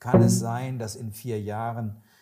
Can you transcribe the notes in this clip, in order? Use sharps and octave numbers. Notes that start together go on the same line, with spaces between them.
A#2 F#3